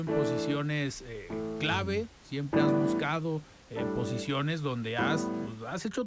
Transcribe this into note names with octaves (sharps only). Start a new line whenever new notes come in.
E3 A3 D4
A2 E3 A3
A2 E3 G3 B3 D4
A2 G3 D4 A4
A2 G3 B3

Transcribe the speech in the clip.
en posiciones eh, clave, siempre has buscado eh, posiciones donde has, pues, has hecho